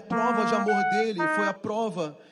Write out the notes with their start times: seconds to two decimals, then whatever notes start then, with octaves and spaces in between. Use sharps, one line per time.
0.11 A#3
0.68 F#5
1.19 D#4